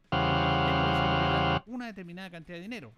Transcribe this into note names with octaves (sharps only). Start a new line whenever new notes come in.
E2 C#3 G3 C5 F5 F#5